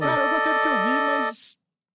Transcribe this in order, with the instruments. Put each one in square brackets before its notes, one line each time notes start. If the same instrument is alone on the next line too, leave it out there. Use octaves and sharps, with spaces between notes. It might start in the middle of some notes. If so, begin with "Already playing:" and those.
[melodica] A4 D5 D#5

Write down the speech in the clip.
Cara, eu gostei do que eu vi, mas